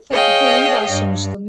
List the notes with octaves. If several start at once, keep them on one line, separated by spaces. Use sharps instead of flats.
G#4 C#5 D#5 F5 G5
G2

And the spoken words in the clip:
Fakülteye yeni başlamıştım.